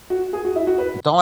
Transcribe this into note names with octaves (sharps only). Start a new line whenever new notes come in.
F#4
G#4
F#4
E4
F#4
B4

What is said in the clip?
Então